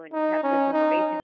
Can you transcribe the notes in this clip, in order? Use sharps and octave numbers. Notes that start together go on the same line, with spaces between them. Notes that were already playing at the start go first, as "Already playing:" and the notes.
D#4
C#4
D#4